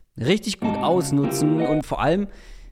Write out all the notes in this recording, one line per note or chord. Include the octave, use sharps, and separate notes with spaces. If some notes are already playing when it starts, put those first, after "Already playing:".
G#2 C3 D#4 A5
F#4
C#3
A#3 E4 F4 G4
B4 D#5 F#5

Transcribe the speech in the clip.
richtig gut ausnutzen und vor allem,